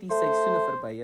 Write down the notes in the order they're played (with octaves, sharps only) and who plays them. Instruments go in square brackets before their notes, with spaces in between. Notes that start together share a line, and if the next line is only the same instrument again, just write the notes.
[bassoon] A3 [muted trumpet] C5